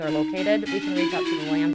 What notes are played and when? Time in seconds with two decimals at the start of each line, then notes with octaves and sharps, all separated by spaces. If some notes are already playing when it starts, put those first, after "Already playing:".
0.02 E4
0.07 D#4
0.37 D4
0.66 C#4
0.81 D4
0.95 E4
1.10 F#4
1.25 E4
1.39 D#4
1.45 D4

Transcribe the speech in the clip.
are located, we can reach out to the Land